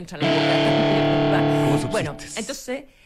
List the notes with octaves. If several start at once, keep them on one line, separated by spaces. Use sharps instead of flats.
D3 E4